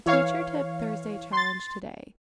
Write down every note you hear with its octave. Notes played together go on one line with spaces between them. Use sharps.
E3 C#5 F5
C6 A6